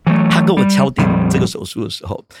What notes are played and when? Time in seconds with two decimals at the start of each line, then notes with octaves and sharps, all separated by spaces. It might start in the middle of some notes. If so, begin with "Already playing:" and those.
0.07 E3 F#3 G3 A3
0.57 G3
0.98 A#1 F2 G3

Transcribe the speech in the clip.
他跟我敲定这个手术的时候，